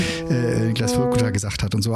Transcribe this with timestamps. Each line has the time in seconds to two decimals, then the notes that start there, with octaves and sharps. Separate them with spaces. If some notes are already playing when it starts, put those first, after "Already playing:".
Already playing: E3
0.81 B3